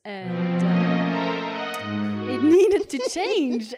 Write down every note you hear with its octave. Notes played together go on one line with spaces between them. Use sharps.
B2 F3 C4
A3 A#3 C#4 D#5
A4 A#4 C5 E5 A#5
D#5 F#5
G#2
F#4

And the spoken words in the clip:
And, um, it needed to change.